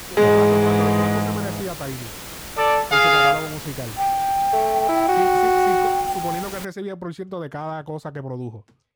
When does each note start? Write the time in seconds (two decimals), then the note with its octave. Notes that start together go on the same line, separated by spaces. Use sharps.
0.17 G#2 E3 G#3
2.57 A4 D5
2.92 G#4 F5
3.98 G5
4.53 A3
4.89 E4
5.08 F#4